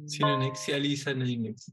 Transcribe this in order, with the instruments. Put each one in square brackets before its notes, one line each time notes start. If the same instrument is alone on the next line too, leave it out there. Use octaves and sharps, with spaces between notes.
[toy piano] C5 D#5 A5 C6